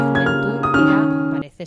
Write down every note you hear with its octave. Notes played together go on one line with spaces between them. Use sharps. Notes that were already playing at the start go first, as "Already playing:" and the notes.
Already playing: C#3 A#3 C#4 F6
G#6
F6
D#6
D#3 C#4 F6